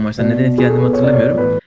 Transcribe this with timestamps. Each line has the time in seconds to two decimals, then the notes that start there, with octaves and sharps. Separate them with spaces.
0.19 B2 D5
0.58 G#4
0.68 A4
0.78 B4
0.93 C#5
1.03 D5
1.13 C#5
1.37 A2 E3 B4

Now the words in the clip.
maçtan. Neden etkilendim hatırlamıyorum.